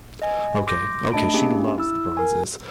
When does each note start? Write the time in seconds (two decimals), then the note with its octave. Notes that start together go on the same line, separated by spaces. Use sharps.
0.22 D#5 G#5
0.67 C6 D6 G6 A#6
1.12 A3 D4 D#5 A5 B5 D7
1.34 A#3 C#4 D4 G4 G#4
1.78 E4 E6
2.17 A#4 G#5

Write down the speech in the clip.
Okay, okay, she loves the bronzes.